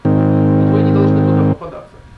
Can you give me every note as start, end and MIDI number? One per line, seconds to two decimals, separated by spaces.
0.05 1.52 44
0.05 1.52 51
0.05 1.52 60